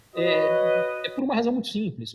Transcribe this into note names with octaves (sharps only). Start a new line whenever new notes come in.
F#4 B4 C#5 D#5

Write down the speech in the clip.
É, é por uma razão muito simples.